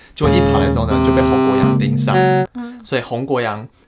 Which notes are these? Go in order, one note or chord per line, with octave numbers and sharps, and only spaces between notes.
D#2 A#2 C#3 G#3
C3
C#3 G#3 A#3
F#3